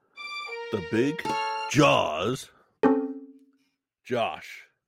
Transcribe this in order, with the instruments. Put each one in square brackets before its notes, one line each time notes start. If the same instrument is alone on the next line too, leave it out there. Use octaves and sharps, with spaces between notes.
[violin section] D6 D7
A#4
[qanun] A4 C#5 [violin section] F6
[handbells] C4 C#4 A4